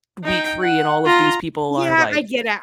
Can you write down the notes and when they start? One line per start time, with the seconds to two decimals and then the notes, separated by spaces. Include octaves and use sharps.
0.24 D#4 G5
0.61 F#5
1.06 F4 A#5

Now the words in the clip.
week three, and all of these people yeah, are I like, get it.